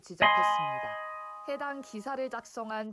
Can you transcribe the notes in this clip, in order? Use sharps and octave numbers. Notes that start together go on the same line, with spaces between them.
D#5 G#5 B5 C6